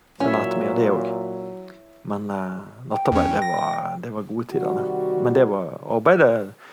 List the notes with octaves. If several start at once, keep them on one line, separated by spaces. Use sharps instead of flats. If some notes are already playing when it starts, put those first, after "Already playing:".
A#2 F#3 C#4 E4 C#5 E5
G5
E2 C#4
A#6
C3 D#3 G3 F#4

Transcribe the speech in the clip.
Så jeg lærte mye av det òg. Men uh, nattarbeid, det var, det var gode tider. Men det var arbeidet